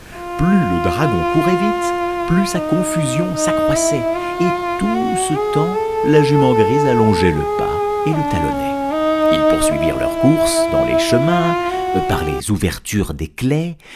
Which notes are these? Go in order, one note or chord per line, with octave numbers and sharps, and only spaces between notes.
F4
D#4
D#4
E4
F4
F#4
G#4
A4
G#4
D4
C#4
D#4
E4
F4
F#4
G4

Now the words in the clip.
Plus le dragon courait vite, plus sa confusion s'accroissait, et tout ce temps la jument grise allongeait le pas et le talonnait. Ils poursuivirent leur course dans les chemins, euh, par les ouvertures des claies,